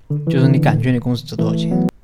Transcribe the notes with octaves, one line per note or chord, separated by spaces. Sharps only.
D3
E3
D3
E3 A3
F#3 B3